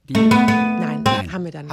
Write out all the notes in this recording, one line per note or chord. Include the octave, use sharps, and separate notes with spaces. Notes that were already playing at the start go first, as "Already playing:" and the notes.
A3
B3
B3
C4